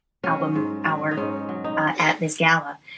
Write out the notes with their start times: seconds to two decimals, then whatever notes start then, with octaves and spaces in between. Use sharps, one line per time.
0.23 F#3 C#4
0.55 G#2
0.86 F#3
1.11 D#4
1.17 G#2 C#4
1.49 F#3
1.64 D#4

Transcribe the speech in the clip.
album hour. Uh, at this gala,